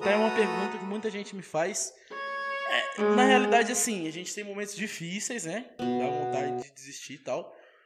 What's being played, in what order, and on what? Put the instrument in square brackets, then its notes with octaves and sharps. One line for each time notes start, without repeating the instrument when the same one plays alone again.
[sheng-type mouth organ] A3 F#4 A4 B4 A#5 D#6
[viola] C#5
G#3
[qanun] B2 B3